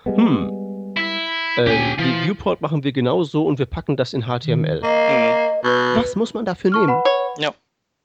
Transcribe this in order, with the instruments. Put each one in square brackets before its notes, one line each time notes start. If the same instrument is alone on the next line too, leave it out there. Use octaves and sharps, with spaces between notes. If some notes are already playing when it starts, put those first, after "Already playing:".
[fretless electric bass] G3 G#3 B3
[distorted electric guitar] E4
[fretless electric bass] D2 A#2 C#4 [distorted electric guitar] G4 G#5
[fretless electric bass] E3 [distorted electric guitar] F3
[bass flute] D#3
[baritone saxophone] A#3 [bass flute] D#5
[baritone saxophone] B2 [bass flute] B4
[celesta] A5 C#6 F6
B4 F#5 B5
[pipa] C#5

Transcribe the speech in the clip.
Hm, äh, die Viewport machen wir genau so und wir packen das in HTML. Mhm. Was muss man dafür nehmen? Ja.